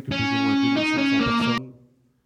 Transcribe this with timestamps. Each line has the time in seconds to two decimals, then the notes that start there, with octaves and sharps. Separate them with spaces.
0.11 C#4
0.76 D#4
0.98 C#4
1.19 A#3
1.41 A#3